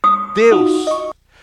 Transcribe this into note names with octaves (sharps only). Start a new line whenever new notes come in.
D#6
D#4 F4 F#4
D#5 C#6